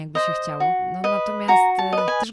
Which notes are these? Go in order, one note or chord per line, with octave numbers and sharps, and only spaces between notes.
C5 D#5
F#4
B4 D#5
F#4 A#5
A5
B4 D#5
G#5